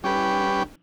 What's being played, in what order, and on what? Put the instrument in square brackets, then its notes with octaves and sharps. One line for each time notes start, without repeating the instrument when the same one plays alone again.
[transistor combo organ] G3 C#4 G4 B4